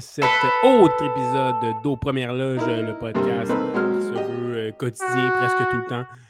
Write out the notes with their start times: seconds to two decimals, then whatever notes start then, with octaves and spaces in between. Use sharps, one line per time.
0.22 A4 B4 B5
2.57 D#4 E4 A#4
3.15 G2 C3 G3 A#3 C4
3.49 A#3 C4 D#4 A4 B4
3.74 F#3 G#3 C4 F6
4.15 G4 D#5
5.02 F#4